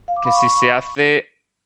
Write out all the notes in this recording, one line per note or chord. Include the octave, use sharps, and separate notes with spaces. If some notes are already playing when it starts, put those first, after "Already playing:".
F5
D6
B5
C#6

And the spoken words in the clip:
que si se hace